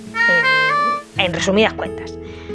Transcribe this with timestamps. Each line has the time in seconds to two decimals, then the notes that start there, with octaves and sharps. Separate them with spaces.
0.15 A#4
0.43 C5
0.70 D5